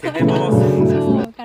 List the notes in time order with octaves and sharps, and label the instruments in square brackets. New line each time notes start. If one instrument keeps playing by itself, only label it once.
[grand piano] C#3 E3 A3 E4
F#2 C#3 F#3 A3 D4
G2 F#3 A3 E4
A2 G3 C#4